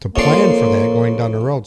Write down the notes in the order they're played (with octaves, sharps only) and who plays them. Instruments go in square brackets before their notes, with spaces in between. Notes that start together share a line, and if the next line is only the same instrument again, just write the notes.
[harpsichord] F2 D5 [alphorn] A#3 [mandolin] C#5 C6